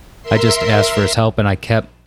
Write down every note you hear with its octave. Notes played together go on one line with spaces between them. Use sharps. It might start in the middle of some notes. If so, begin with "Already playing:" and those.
A#4 E5 C6